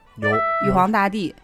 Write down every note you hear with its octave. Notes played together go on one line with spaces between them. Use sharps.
D5
E5